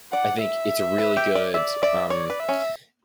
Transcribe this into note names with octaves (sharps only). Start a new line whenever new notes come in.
D5 F#5
E5
B4
G4
D5
D5 E5
D5 E5
C#5 D5
B4
E5
C#4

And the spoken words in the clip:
I think it's a really good. Um,